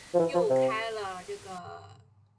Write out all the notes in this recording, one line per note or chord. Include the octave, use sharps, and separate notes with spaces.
F3
E3
F3
C3